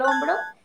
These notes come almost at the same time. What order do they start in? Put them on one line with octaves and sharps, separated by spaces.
F#6 A5 G#6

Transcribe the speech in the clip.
hombro.